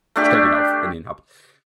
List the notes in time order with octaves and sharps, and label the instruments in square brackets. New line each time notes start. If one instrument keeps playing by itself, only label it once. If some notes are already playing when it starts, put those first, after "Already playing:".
[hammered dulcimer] A3 D4 G4